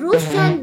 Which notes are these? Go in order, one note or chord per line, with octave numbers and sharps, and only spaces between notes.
E3
D#3
D3
D#3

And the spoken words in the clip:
Ruşen